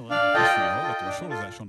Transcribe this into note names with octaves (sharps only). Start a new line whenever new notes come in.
D4 D5 F5
F4 A4 D#5 G5
D4
F4 A4
D4
F4 A4